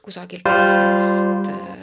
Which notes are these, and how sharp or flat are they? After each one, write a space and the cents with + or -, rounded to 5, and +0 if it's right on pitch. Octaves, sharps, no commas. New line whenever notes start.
G3 +0 F4 +5 C5 -15